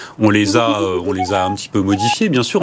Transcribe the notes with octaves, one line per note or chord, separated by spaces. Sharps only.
D4
E4
D4
E4
F#4
G#4
F#5
A5
G#5
F#5
G#5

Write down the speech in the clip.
On les a, on les a un petit peu modifiés, bien sûr.